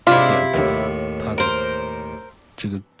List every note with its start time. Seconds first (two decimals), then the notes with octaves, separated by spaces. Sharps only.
0.07 G#2 C3 D4 E4 F4
0.54 D#2 A2
1.38 A#4 C5